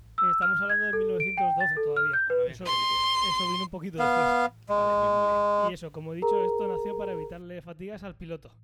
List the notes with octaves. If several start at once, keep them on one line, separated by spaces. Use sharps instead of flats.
E6
F6
G#6
A4
D7
G5
A6
A4
F6
G6
B4
C6
B3 F5
G#3
G#4 A#4 A#5